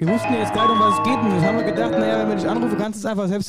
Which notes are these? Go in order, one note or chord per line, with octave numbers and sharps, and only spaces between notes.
A1 E5
G#2 G#5
A1
G#2 C#6
A1 C#6
D#3 A5
A1 G#5
D#3
C3 E5
E3 D#5
E3 C#5
E2 C#5
G#3
E3
E3
C3